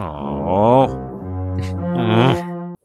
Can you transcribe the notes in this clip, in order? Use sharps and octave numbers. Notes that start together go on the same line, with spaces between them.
C#2
C2
F#2
F3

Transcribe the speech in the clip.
Oh. That shit's